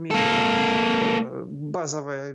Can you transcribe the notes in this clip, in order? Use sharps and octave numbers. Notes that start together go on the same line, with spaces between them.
A#3 A4